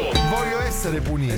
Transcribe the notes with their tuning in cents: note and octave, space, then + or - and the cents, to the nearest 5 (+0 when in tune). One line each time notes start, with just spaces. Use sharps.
A3 +0 G5 -15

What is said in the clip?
voglio essere punito.